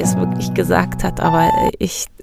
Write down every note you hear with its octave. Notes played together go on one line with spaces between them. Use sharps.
B2 F#3 G#5
A5